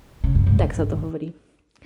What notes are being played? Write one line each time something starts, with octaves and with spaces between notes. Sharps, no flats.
C#3
F#2
G#2
B2